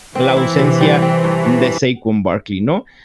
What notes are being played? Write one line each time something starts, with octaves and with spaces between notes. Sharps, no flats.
E3 C4
E4
C3
G3
C4
G2
G2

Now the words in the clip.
la ausencia de Saquon Barkley, ¿no?